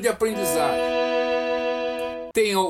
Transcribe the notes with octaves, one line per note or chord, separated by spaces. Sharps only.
B3 E4